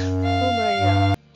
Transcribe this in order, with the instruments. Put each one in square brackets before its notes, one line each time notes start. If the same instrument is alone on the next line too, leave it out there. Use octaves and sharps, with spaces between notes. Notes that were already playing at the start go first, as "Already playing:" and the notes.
Already playing: [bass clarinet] F#2
[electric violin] F5
[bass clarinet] G2